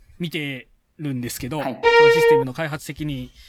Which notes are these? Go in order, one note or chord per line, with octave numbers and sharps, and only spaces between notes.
A#4